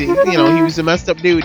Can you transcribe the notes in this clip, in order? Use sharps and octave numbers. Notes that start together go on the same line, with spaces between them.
F4
C#5
F#4
E4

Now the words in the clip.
You know, he was a messed up dude.